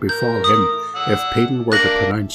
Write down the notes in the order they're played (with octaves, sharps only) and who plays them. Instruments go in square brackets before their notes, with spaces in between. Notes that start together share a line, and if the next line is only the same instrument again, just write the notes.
[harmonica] A#4 [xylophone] G6
[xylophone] D#6
[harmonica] F#5 E6
[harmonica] A#3 D4 [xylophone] F#6 A#6 F#7